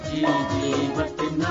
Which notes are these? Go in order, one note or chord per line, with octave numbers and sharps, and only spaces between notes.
E5 B5 D6